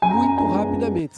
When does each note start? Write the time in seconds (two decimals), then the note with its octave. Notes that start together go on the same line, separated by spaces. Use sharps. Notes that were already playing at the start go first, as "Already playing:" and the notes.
0.02 G#5
0.11 F#2 A#5
0.37 F3 G#3 B3 D4 G#5
0.64 F#2